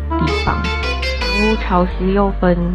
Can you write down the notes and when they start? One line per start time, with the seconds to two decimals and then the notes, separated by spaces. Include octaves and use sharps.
0.10 E4
0.19 F4
0.28 G#4 A4
0.47 F4
0.65 A4
0.84 B4
1.03 C5
1.22 B4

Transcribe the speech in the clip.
地方。房屋潮湿又分